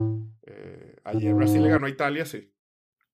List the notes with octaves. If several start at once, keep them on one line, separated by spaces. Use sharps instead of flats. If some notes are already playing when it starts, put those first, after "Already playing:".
Already playing: A2
A2
G#2